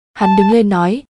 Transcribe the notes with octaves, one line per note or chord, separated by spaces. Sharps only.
A5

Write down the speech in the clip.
Hắn đứng lên nói,